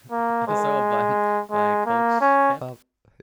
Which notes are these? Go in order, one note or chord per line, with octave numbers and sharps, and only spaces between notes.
A#3
G#3
G#3
A#3
C#4